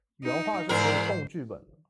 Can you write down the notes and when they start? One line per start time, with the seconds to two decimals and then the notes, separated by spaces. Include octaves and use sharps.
0.24 D#4
0.69 E2 G#2 A#4 C5